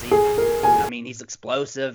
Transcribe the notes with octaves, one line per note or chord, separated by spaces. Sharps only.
G#4
A#4
G#5